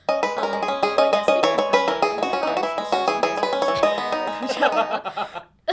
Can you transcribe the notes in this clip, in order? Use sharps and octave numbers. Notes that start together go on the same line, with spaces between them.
C#4 D#5
G#3 B4
C#4 A#4
G#3
G#4
C#4
G#3 G#4
C#4 D#5
G#3 D#5
C#4 D#5
E3 C#5
G#3 C#5
C#4 B4
E3 A#4
E3 G#4
G#3 F#4
C#4
E3 D#4
F#4
E3 E4
G#3
C#4 F#4
E3 G#4
E3 G#4
G#3
B4
C#4
C#5
E3
G#3 D#5
B3
D#4
G#3
G#3
B3
D#4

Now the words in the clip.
Um, but yeah, speaking of Kanye, I wonder how his Easter Sunday service is gonna go at Coachella.